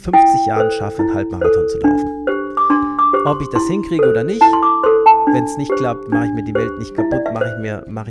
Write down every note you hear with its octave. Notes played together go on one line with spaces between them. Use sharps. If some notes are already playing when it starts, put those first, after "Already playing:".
E4 G5
A4 C5
E4
A4 C5
D4
G4 C5
D6
D4 C6
D6
G4 C5
C6
E4 C6
A4 C5
E4 A5
C6
D6
A4 C5 C6
A5
D4
G4 C5
D4
G4 C5
E4 E5
D5
E5
C5